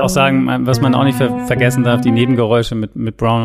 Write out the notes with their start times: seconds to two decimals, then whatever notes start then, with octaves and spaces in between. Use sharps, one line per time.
0.03 F#3
0.73 A#2 A#3
1.04 B3
1.57 C3
2.07 C4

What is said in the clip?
muss auch sagen, was man auch nicht ver vergessen darf, die Nebengeräusche mit, mit Brown